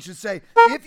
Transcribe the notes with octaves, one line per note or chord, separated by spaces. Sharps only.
A#4